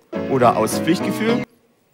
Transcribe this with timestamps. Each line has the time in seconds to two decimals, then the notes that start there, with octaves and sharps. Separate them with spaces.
0.13 F#2 E3 A3 C#4 E4
0.41 E2 B2 F#3
0.71 G#2 E3 G#3 C#4
1.00 B2 A3 D#4
1.28 C#3 G#3 B3